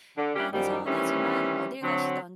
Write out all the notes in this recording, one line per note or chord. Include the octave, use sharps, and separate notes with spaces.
D3
A#3 C#4 D4 E4 G4
F#2 D#3 F3 G3
D#3 E3 G3 A3 C4 C#4
D3 F#3 C4